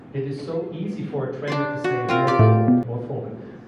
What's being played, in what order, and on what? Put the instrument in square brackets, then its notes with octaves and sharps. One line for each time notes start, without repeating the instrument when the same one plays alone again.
[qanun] D4 D5 C6
F#4
C4 F4 A#4
G4 D5
[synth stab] A2 A3
B2